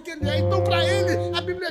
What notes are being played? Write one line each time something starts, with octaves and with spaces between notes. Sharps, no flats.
G2 F3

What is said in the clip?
que ele é. Então, para ele, a Bíblia